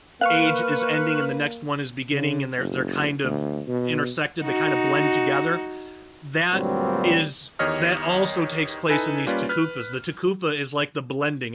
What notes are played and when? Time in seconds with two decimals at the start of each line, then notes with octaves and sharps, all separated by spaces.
0.21 A#3 B4 F5 C#6 F6 F#6
2.13 C#3
2.57 F#1
3.24 D2
3.67 B2
4.43 D#4 F#4
6.53 D2 G2 A#2 F#3 G3 C4
7.59 E2 D#3 G4 C#5 D#5 F6
8.88 D#4 E4 A4 B4 G#5
9.26 G3 A#3 C#4 F4 B4 D5
9.49 B4 F6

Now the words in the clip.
age is ending and the next one is beginning, and they're they're kind of intersected. They kind of blend together. That is that also takes place in these takufas. The takufa is like the blending.